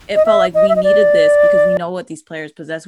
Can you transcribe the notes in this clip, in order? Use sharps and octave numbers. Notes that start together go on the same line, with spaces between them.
D#5
E5
D#5
E5
D#5
D5